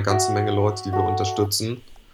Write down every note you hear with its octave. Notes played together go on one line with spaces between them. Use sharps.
F#4 E5
F#4 A4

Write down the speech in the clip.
ganze Menge Leute, die wir unterstützen.